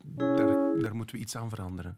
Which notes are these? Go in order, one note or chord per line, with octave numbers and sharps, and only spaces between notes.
C#4 E4 G#4